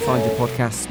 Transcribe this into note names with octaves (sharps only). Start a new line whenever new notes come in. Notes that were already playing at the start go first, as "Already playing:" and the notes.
A#4
A3
C#4